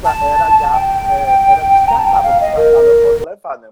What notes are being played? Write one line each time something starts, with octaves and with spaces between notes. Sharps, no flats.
A5
G5
A#5
A5
G5
F5
D#5
A#4